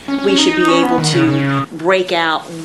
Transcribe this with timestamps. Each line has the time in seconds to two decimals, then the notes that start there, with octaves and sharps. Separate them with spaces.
0.08 C#4
0.19 C#4
0.29 C#4
0.38 D#4
0.68 C#4
0.83 B3
0.98 D#3
1.13 C#3
1.27 C#3